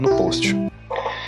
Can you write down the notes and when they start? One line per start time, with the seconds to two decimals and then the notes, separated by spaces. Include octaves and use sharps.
0.06 G4
0.10 B1 E4
0.27 B2
0.44 G3